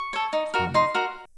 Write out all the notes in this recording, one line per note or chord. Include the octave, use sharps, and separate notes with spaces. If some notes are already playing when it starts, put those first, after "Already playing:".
Already playing: C#6
A4 C#5
D#4
F#4 A#4
D#4 C6
F#4 A#4